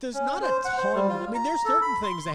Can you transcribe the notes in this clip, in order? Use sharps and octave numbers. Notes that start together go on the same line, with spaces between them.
C#4
C5
F#5
C5
G3
F4
A#5
A4
B5
C6